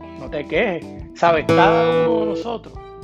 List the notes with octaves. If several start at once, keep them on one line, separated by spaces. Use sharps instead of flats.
E3